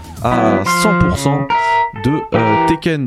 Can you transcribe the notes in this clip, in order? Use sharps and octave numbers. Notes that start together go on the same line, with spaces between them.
F#3 B3 E4
F3 C6 F6
C#3
A#4 E5
A4
E3 G4 A#4